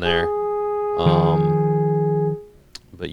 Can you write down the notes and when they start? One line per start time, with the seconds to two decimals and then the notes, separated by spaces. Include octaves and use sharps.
0.04 G#4
1.06 D#3 F3